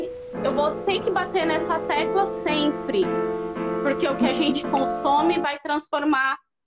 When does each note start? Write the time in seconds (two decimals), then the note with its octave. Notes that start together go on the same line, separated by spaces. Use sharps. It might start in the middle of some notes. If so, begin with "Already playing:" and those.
Already playing: B4
0.33 A2 F3 A3 D4 G#4
0.88 A2 F3 A3 D4 G#4
1.41 A2 F3 A3 D4 G#4 B4
1.94 F3 A3 E4 A4 C5
2.48 F3 A3 E4 A4
3.02 F3 A3 E4 A4
3.56 F3 A3 E4 A4
4.09 F3 A3 D4 F4 F5
4.62 F3 A3 D4 F4 F5
5.16 F3 A3 D4 F4 G#5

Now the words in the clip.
Eu vou ter que bater nessa tecla sempre, porque o que a uhum. gente consome vai transformar